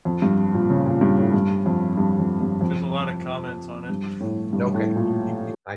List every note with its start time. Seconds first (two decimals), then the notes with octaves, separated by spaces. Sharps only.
0.05 F2
0.22 G2
0.54 A#2
0.70 C#3
0.86 A#2
1.01 G2
1.18 A2
1.34 G2
1.66 F2
1.97 G2
2.19 F2
2.41 G2
2.61 F2
3.89 G2
4.21 A2
4.53 G2
4.74 A2
4.96 A#2